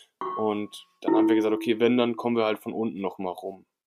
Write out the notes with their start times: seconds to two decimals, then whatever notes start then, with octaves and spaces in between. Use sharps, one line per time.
0.21 C#6
1.08 E4